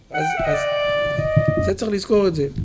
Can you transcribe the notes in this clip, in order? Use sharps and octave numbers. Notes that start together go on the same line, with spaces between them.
F#5
G5
F#5
E5
D#5
D5
D#5